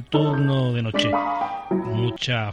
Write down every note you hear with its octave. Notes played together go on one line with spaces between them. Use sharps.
D#4 A4 C#5 A5
G6
G#3 D4 D6 B6
F5 G#5 A#5 B5 C#6 D#6
G5
F#3 E4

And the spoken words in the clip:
turno de noche. Mucha